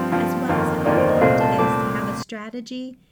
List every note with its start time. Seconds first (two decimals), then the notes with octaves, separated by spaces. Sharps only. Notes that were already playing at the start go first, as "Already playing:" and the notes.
Already playing: G2 F3 C4 F4
0.12 G2 F3 C4 F4
0.49 G1 F2 D#3 A#3 F4
0.85 G1 F2 D#3 A#3 F4 D5
0.97 C5
1.10 D#5
1.21 C2 A#2 A3 C4 F5
1.41 A5
1.58 A#2 A3 C4 D6